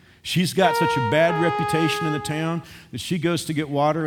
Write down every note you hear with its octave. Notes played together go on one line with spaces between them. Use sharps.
A#4
G#4